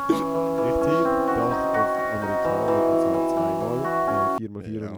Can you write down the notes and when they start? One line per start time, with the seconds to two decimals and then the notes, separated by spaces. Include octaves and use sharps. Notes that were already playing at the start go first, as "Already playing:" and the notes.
Already playing: C#4
0.11 E3
0.35 E3
0.58 E3
0.81 C#4
1.05 C4
1.27 F#4
1.51 D#4
1.74 F#4
1.98 F#4
2.22 D#4
2.44 E3
2.68 E3
2.91 E3
3.14 E3
3.37 E3
3.60 E3
3.84 F#4
4.07 C#4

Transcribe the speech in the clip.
ich tippe doch auf die Amerikaner und zwar zweimal. Äh, 4x400 Ja.